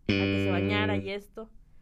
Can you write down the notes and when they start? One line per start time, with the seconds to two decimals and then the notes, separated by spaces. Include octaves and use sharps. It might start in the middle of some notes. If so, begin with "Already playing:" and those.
0.09 G2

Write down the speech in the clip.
a que se bañara y esto.